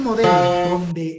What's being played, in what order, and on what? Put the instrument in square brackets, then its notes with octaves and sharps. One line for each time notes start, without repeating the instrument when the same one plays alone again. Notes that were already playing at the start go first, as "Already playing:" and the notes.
[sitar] F3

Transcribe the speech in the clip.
modelo donde